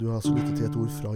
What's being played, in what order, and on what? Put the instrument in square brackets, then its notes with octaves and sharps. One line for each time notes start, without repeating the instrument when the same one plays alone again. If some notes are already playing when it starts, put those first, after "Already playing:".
[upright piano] D3